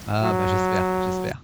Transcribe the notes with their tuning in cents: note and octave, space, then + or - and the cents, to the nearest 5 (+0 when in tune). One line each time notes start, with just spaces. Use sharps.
F#3 +0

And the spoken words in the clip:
Ah bah j'espère, j'espère.